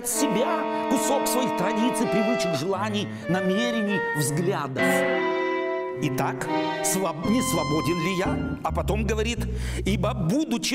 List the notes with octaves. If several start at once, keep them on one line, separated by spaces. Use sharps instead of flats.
A3 D#4
G4 E5
A2
D5
A#4
C#3
F#3 C4 C#4 F#4 C5 E5
E4
C3
E3 D#4 G4
F1 C4 C6
A1 D#2 D3 C4 D4 F6
D#2
C#2
B1
C2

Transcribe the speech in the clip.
от себя кусок своих традиций, привычек, желаний, намерений, взглядов– Итак, своб... не свободен ли я? А потом говорит, ибо будучи